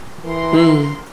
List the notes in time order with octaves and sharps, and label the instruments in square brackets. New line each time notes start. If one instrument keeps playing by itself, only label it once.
[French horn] E3 [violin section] A#4 C6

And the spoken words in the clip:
อืม